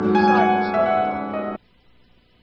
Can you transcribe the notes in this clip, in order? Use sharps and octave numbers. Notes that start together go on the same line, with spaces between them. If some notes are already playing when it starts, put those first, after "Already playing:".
Already playing: G#2 F#3 A3
G#5
G#5
F#5
E5
F#5
D#5